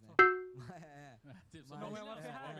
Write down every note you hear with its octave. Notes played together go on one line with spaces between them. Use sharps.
F#4 E6 G6 C7